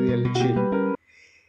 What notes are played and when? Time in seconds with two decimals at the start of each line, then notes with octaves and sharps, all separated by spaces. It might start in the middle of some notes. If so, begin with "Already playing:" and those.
Already playing: G3 A#4
0.08 B2
0.24 B2
0.35 F#4
0.40 A#3 G4
0.56 G3 B4
0.72 C#4 A#4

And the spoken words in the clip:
di DLC